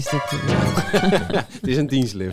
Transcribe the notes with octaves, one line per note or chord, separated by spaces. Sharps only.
C#5 D5 F5 B5
C#6 D#6 G#6 A6 C#7
E2 G#2 F3 F#3 G#3 D4
C#6 C7 C#7
G5
F#5 G5 D6 F#6